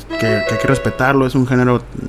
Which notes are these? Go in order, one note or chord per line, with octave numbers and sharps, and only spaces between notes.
E4 E5
F#4
B4 C#5
B4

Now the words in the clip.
que, hay que respetarlo, es un género